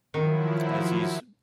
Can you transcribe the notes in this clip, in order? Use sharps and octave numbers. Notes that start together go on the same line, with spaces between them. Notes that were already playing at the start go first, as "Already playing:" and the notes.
D#3 F3 F#3 E4